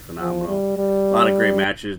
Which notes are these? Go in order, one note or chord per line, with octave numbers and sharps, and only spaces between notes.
F3
G3
G3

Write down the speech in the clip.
phenomenal. A lot of great matches.